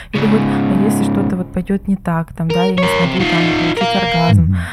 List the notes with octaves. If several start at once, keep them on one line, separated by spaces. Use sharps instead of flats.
G#2 C#3
A#4
A#4 C#5
C3
D#4 F4
A#4 F5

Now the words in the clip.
Или вот, а если что-то вот пойдет не так, там, да, я не смогу там получить оргазм, Мгм.